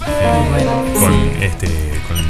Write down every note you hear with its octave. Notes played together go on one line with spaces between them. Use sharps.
D4
A#3
D4
C4
A#3
C4
G#3